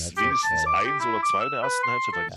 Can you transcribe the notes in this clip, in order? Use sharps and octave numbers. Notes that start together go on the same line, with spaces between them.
G4
D6
A5
D6
G4
E4
D6
E6
B4
C6
A4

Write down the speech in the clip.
Halbzeit. Wenigstens ja, ja. eins oder zwei in der ersten Halbzeit, weil ja.